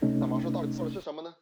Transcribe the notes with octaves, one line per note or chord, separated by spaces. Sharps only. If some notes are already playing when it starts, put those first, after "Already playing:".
C3 A3 C#4 D#4